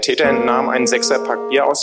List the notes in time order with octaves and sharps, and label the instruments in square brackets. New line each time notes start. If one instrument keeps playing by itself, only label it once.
[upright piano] A#3 [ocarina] B4
[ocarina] A#4
A#4
G#4
G#4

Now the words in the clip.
Täter entnahm einen Sechserpack Bier aus